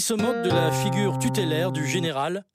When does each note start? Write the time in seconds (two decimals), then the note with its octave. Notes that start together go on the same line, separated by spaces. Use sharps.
0.19 A#3
0.50 C3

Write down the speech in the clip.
se moquent de la figure tutélaire du général,